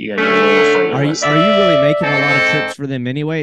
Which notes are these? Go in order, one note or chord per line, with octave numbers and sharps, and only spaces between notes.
D3 A3 C#4
D5 E5
G#2 C4 A4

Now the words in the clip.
You got to get a little further are west. You, are you really making a lot of trips for them anyway?